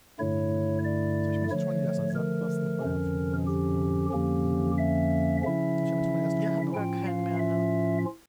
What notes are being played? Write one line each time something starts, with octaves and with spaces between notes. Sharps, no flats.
G2 D3 A3 E4 C#5
D5
D3 F3 A3 C#5
A#4
F2 D3 F3 C#4
G4
F2 D3 F3 A#3 C#4 G4
E5
C#3 F3 C#4 E4 E5
A2 F3 C#4 F4 G5
F5
E5